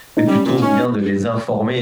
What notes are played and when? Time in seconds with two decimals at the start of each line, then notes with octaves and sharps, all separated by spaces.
0.17 D#4
0.27 G3 C#4
0.45 A#2
0.62 C#4 D#4